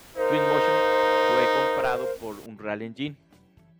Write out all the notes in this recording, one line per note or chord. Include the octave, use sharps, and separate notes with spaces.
D#4 A#4 C5 F5